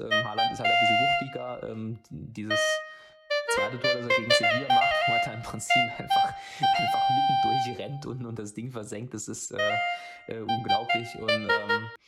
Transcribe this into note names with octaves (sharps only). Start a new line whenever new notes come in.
D#5
G5
F5
D#5
D5
A#4
C5
D5
C5
D5
F5
D#5
G5
F5
D#5
F5
F5
G5
G5
F5
G5
D#5
F5
G5
G5
F5
D5
A#4
A#4